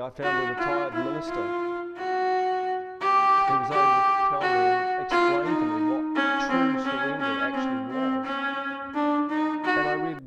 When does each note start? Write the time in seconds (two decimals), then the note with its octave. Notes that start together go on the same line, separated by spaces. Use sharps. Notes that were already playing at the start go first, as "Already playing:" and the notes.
0.23 F#4
0.58 F4
0.93 E4
1.28 F4
1.97 F#4
3.01 G4
3.72 G4
4.41 F#4
5.11 F4
5.46 D#4
6.15 C#4
6.50 C4
6.85 C#4
7.20 C#4
7.55 C4
7.90 C4
8.24 C#4
8.94 D4
9.30 D#4
9.65 F#4